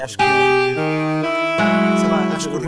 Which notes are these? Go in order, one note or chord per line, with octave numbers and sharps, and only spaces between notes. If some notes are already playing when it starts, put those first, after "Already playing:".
G4 G#4
D#3
E4
F#3 G#3